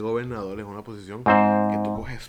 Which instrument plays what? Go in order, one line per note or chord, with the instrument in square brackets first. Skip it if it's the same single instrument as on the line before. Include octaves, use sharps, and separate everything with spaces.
[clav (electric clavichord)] G#2 C4 C5